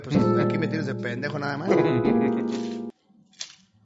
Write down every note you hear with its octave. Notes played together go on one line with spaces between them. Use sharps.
A#2 F3 G3 G#3 A4
E4 F4 G#4 B4
G#3 A#3 G4 G#4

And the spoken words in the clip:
Pues aquí me tienes de pendejo nada más.